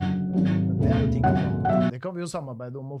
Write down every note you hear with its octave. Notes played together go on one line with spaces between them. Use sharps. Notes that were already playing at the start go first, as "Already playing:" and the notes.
Already playing: F#1 F#2 D3 F#3 F#5
G#1 G#2 F#3
E1 D2 C#3
G#1 F#2 C#3 F#5
F#5
B2 F#3 E5